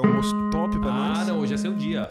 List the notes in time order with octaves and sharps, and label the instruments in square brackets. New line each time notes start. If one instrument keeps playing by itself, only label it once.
[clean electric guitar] G#3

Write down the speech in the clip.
almoço top pra Ah, nós. não, hoje é seu dia.